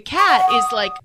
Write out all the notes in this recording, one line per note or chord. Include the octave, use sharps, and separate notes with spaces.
C#6
F#5
F#5
D#6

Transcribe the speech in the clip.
cat is like